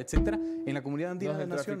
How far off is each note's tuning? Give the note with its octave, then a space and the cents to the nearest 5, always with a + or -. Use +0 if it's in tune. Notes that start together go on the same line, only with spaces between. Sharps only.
E4 -10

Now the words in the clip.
etcétera. En la Comunidad Andina no de el Naciones.